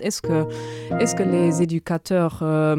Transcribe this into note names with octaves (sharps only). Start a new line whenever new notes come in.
A#2 D#4 A#4
E3 F3 C4 A#4 D#5 F5
C#4 D#4 C5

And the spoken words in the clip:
Est-ce que, est que les éducateurs